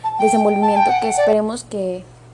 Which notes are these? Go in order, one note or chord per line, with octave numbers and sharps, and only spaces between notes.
A5
G5
A5
G5
F#5
D5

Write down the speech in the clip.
desenvolvimiento que esperemos que